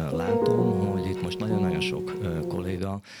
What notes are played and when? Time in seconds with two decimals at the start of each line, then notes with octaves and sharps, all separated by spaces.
0.12 B3
0.28 A#3
0.42 G#3
0.58 F#3
1.50 F#3
2.41 F3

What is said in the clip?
látom, hogy itt most nagyon-nagyon sok ö, kolléga